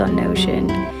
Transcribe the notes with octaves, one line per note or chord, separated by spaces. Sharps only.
G#3
F#3
E4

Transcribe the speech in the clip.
on Notion